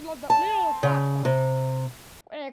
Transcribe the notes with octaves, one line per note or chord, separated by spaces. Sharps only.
A5
C#3
C3